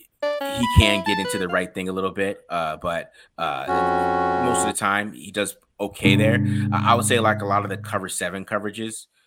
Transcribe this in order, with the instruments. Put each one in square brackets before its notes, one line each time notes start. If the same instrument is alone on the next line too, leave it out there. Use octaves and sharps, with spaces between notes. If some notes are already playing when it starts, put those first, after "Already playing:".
[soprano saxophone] D5
C#4
B5
E4
A5
B4
F5
[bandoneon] F2 C#4 F#4
[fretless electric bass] G#2 C3 G#3 D4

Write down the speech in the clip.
he can get into the right thing a little bit, but most of the time he does okay there. I would say like a lot of the cover seven coverages.